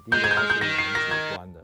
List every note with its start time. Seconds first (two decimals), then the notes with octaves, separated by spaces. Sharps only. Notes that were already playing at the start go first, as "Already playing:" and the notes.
0.12 G#3 G6
0.24 G#6
0.31 G6
0.37 F6
0.50 G6
0.61 D#3 A#6
0.79 C7
0.95 A#6
1.11 G#6